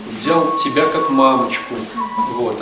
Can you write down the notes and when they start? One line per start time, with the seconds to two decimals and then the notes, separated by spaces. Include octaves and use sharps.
0.25 C#6
1.97 C#6
2.01 B5